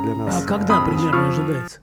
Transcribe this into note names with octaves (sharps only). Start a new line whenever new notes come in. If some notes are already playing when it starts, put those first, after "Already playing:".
Already playing: C#3 A#5
F#1
F2 B5 D#6
F3 C#6 F6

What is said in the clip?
для нас. А когда вещь. примерно ожидается?